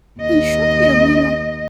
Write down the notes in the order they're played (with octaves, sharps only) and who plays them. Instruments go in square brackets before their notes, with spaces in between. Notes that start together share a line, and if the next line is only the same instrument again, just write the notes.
[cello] D#2 D#5